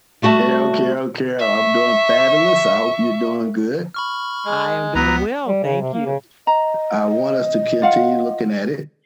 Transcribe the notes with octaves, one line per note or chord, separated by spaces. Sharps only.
G3 A3 F#4 E5 A5
E5 C#6
B5 C#6 F6
G#3
C#2 F#3 B3 B4 A#5 B6
G3
C#3
C3
A#3
C#3
D#5 A#5
F4 F5 F#5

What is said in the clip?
Carol, Carol, Carol. I'm doing fabulous. I hope you're doing good. I am doing well. Thank you. I want us to continue looking at it.